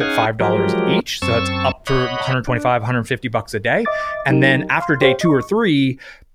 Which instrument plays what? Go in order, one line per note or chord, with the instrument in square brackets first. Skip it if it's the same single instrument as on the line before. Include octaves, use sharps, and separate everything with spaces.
[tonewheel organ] C#4 D#4 G#4 F5 F#5 G#5
F3 F#3 G#3 G4 A#4
F#2 C4 A5 C#6 E6
C#5 D#5 F#5 B5
D4
[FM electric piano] D#5 E5 D6 A6
F#3 D#4 G4 A#4
F5 C6
G4 C5 C#5 F5 G5
D#5 C#6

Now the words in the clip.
at $5 each. So that's up to 125, 150 bucks a day. And then after day two or three,